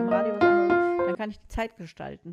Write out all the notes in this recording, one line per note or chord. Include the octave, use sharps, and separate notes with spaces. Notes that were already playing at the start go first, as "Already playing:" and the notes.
Already playing: A#3
D#5
F4
F4
C5